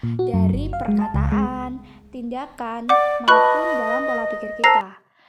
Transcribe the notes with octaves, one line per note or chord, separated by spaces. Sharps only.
A#2
F#4
F#2
G1
F5
G#3
A5
C#2
G#3
D5 F#5 D6
F4 B4 D#5 A5 B5 C#6 F#6
A#4 C5 A5 A#5 A#6 C7